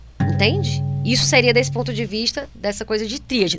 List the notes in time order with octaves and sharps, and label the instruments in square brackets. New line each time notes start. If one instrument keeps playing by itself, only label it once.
[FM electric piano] G2 [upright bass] C#3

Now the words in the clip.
Entende? Isso seria desse ponto de vista dessa coisa de tríade.